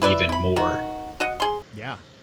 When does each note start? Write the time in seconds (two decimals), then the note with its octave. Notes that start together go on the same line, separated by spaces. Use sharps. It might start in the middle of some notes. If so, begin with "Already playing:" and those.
0.02 E4 B4 D5 E5
0.29 E4 B5
0.56 D#3 F#4
1.20 F#4 D#5 F#5
1.40 G#4 C6